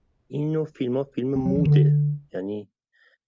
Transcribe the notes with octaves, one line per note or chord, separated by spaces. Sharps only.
C4
F#3
E3
D3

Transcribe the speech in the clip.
این نوع فیلم ها فیلم موده. یعنی